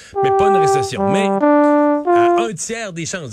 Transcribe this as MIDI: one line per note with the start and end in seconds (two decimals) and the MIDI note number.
0.16 0.87 67
0.97 1.39 55
1.41 2.01 62
2.06 2.45 65